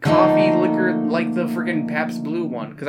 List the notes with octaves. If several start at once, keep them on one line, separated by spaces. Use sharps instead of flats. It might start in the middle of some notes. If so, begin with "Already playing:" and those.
D3 F3 A3 A#3 D#4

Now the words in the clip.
coffee liquor like the freaking Pabst Blue one because